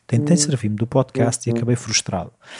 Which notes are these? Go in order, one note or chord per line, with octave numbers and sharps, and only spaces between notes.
D3
C3
A#2